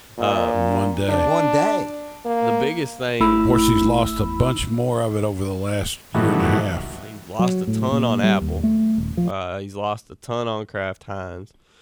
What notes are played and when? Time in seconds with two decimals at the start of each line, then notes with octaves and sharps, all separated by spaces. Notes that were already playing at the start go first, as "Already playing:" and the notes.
0.19 A#2
1.10 D4
2.26 A#3
3.20 G#1 A3 E4 B5 E6
6.14 G2 B2 D#3 E3 F#3 A3
7.39 F#3
7.67 A2
7.92 A#2
8.23 G3
8.41 D#2
8.63 A3
8.98 D#1
9.17 F3